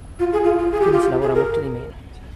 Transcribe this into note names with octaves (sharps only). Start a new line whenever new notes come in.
F4
G#4
F4
F4
G#4
G4
F4
G4
G#4
A#4